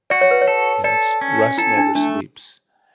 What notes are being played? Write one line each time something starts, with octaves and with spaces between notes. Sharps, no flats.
F#4 D5
C#5
B4
C#5
A4
A4 D5
C#4
E4 A4
D4
A3 D4